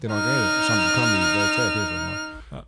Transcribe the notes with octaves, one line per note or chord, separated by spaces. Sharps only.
D#4 F6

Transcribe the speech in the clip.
den originale, som kom i hvad, 83 eller noget, Ja.